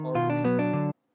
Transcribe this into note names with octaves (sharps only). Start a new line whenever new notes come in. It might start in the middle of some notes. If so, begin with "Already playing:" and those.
Already playing: D#3
B2 F4
D4
F#3 B3
D4
D3